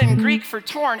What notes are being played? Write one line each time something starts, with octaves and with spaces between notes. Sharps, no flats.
A#2
B2
A3